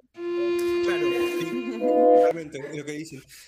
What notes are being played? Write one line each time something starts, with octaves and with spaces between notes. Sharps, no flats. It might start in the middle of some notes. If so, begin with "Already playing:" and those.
F4
D#4 F4 B4